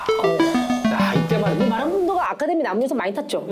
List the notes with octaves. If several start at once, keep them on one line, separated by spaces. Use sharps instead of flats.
A4
G4
E4
B3
B3
A3
G3
E3
E3
E3
G3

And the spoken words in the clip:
어. 야, 이때 말이지. 마른 분도가 아카데미 남녀에서 많이 탔죠.